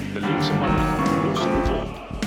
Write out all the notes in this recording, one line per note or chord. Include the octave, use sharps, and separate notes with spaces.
D#2 D3 G3
D#2 D#3 F#3
D#2 C#3 E3 C#6
F2 C#3 F3 A3 D6